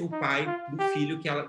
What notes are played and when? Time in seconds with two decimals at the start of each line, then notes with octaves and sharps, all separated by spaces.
0.12 D#4
0.45 F4
0.79 G4